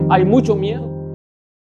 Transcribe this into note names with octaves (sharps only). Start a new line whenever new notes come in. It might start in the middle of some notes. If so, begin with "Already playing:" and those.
Already playing: F2 D#3 G3 C4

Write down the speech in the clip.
Hay mucho miedo.